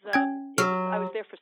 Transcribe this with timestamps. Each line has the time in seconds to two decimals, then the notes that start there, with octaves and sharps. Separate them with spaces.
0.13 C#4 G5 G#6
0.58 F#3 E6 F6